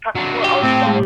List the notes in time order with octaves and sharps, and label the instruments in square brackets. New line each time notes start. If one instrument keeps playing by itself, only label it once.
[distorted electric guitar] F#3 D4
[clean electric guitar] G4
[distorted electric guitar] A2 [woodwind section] C4